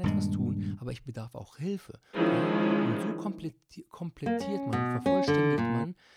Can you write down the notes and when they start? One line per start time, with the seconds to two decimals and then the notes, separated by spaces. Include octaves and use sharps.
0.03 D#1 G2 G#3
2.14 D#3 F3 G#3 C#4 E4
4.26 A#3
4.40 C#4
4.73 B2
5.06 C#4
5.28 D3
5.58 A#2